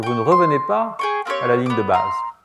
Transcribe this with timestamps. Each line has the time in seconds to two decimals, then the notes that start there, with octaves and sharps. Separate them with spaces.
0.03 G5 C#6
0.32 C6
0.99 G#4 G5 C#6
1.25 A#3 C4 G4 C#5
1.66 B3 D6
1.94 A#5 C6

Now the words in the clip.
vous ne revenez pas à la ligne de base.